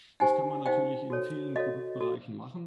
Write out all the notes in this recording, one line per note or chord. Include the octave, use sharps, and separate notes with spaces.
D#4 G4 C5 F#5 G#5
D#4 G4 C5 F5 G5
F#4 A4 C#5
F#4 A4 C#5 D#5 F5
F#4 A4